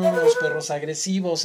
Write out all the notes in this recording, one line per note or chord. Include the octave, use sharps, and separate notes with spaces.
E5
B4
A#4
B4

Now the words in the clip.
unos perros agresivos